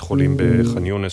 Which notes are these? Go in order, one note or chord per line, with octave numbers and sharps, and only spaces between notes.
C#3
A#2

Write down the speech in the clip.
חולים בח'אן יונס,